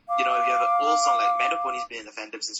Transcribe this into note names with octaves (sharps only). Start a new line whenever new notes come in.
F5 D6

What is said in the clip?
you know if you have an old song like MandoPony's been in the fandom since